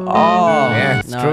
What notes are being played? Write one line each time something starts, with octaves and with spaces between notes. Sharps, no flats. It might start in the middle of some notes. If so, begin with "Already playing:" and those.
Already playing: F#3
A3 D#5
D3 F#5
G3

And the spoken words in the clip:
oh Yeah, it's no, true.